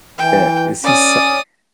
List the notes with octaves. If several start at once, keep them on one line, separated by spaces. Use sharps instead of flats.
E3 G5
C#4 D5 D#6